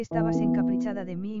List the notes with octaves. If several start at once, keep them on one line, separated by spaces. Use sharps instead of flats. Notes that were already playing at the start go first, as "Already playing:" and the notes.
E3
B3